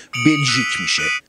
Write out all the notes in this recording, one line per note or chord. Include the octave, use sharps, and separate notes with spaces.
D#6 C#7 D7 F7 F#7
E6 F#6 B6 D7 D#7 F7
D#6 F#6 B6 D7 D#7 F#7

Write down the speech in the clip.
بلژیک میشه.